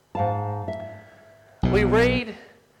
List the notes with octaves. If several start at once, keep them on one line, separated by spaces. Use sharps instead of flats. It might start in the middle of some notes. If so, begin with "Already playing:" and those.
G#2 F5 A5
E5
B1 B2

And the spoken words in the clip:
We read